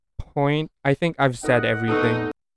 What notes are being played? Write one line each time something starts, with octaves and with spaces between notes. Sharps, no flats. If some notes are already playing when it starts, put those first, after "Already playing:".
D#4 A#4 F#5 D#6
F1 B3 D#4 A4 A5 C#6 E6